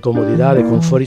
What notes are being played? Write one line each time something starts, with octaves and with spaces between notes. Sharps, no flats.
D4 G4 D5
E3
A#3 E4 A#4 D5
E3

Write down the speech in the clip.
comodidad, de confort y